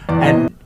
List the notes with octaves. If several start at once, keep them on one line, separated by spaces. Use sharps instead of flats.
E2 D5
C3 E3 D#5